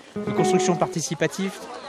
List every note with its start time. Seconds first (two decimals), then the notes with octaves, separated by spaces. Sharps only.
0.16 G#3
0.27 G#3
0.38 F#4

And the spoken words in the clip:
de construction participative